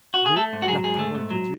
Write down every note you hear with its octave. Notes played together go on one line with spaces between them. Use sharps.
F#4
G#4
A3 A4
G#2
F#4
F#3 G#4
G#2 G#4
A3
G#2
F#3